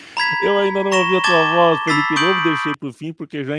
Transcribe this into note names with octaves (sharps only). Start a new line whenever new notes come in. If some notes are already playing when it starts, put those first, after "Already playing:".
A#5 B5 G#6 B6
A#5 C#6 A#6 E7 G7
A5 D6 G#6 A6 E7 G7
B5 E6 A6 B6 C7
C#6 D#6 G6 D7 F#7